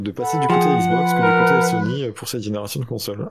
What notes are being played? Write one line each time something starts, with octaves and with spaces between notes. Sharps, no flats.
A4 F#5 B5
F3 G#4 F#5 G5
B4 F#6
A#4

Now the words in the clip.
de, passer du côté Xbox que du côté Sony pour cette génération de consoles.